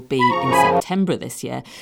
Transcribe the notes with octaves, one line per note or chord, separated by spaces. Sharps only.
B5
F#2 C#3 F3 A#5 C#6
G#5 B5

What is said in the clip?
be in September this year,